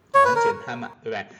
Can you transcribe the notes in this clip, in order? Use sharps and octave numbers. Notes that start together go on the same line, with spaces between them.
C#5
B4
A#4